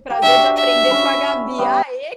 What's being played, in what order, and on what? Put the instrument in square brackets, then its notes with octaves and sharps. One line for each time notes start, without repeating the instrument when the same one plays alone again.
[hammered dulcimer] G4
[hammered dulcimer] D4 F#4 [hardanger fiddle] E5
[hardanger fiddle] E5
[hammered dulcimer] C#4 E4
G3 B3